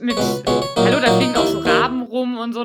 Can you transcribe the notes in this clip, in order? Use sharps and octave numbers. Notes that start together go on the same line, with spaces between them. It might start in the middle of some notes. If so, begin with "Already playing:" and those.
C#5
C#2 B2 G#3 B4
C#2 B2 G#3 C#5
C#5
A#2 F#3 A#3 D#4
D#4
A#2 F#3 A#3 D#4
D#4
D#2 D#3 A#3 E4
D#2 D#3 A#3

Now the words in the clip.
mit Hallo, da fliegen auch so Raben rum und so.